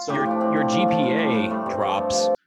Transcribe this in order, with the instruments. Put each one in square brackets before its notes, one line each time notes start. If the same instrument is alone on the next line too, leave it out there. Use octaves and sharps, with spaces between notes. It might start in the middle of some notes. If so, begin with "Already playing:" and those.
Already playing: [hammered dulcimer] F4
A2 G4
G4
F3
D4
A2 C4
F3 C4
A2 F4
F3
A2
G3
A2
G3 A3
G2 C4
F3
G2
F3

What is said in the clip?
So your your GPA drops